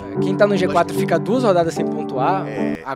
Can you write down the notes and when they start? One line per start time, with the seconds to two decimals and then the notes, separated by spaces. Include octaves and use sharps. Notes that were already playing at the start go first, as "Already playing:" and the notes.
Already playing: G2
0.15 D3 G3
0.56 G2
0.96 D3 G3
1.36 D3
1.76 A3 D4 G4
2.16 D3
2.57 A3 D4 G4